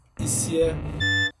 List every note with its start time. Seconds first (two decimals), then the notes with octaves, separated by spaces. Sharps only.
0.19 G#2 B2 D3
0.61 G1 D#2 D3
1.00 G2 D4 A6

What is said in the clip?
一些